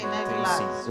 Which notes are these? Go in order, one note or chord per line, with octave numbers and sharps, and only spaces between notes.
G#3 B3 F#4 C#5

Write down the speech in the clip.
tem, né, Evilás? Sim.